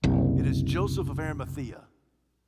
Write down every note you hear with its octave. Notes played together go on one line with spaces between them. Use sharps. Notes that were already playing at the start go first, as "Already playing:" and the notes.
F#1 C2